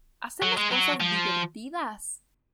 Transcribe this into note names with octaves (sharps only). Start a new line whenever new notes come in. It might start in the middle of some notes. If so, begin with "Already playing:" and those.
F#3
G#3
F#3
F3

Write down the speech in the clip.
hacemos cosas divertidas,